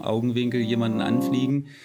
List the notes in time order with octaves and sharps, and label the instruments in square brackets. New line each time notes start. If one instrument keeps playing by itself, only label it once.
[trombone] G3
[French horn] F3 [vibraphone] C#4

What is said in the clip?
Augenwinkel jemanden anfliegen